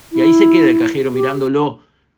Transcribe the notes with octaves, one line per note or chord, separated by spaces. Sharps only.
E4
G4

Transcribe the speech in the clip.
Y ahí se queda el cajero mirándolo